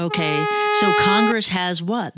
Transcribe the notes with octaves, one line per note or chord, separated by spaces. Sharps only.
G#4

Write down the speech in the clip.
Okay. So Congress has what?